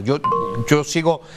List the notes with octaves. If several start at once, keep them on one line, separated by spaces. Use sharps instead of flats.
C6
A#4 C#6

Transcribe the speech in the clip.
Yo, yo sigo